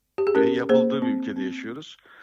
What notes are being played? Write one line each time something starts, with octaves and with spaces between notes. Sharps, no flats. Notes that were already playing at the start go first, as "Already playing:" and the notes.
G4
G#4
C#4 G4 A#4
A#3 G#4 C5
C4
C4